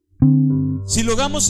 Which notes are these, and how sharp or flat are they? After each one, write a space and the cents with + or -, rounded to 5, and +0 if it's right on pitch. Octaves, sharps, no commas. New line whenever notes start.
D3 +0 C4 +0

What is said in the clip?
si logramos